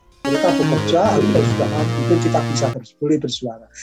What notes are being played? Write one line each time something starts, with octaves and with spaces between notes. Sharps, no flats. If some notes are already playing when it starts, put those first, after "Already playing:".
C#4
D#4
C#4
D#3
G#2
G#2
G#2
A#2
G#2
A#2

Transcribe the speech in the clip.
Mereka bekerja, kalau sudah malam tidur kita bisa bers boleh bersuara.